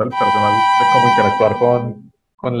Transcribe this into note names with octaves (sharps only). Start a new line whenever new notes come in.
G5 B5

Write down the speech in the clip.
al personal de cómo interactuar con, con